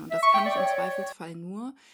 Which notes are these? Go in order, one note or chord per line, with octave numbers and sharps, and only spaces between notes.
E5
C#6
G5
D5
C#5